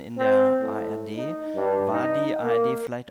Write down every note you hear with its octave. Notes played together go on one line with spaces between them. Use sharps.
C4
A2
D#4
G2
D#4
A#3